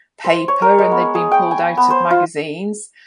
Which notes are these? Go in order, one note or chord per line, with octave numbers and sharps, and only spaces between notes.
C5
C#5
A#4
G#3
B3
G#4
G5
G#5
B3
C5
F4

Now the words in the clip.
paper and they'd been pulled out of magazines